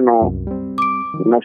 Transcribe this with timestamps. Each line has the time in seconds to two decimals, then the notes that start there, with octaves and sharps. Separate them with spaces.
0.22 C2 F#2
0.47 G3 C4
0.78 D6 D7
1.14 D#3 F3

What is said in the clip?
no, no